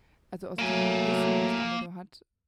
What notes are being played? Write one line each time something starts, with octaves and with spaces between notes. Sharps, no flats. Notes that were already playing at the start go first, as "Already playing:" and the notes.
F#3 A3 A#3 G#5